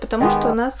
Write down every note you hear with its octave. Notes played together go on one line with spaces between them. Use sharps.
D#3 G#3 B3 G4